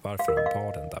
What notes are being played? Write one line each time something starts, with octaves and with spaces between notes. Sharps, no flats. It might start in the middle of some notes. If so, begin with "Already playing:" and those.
F5
A#4
D#5
F5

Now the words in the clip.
varför hon bar den där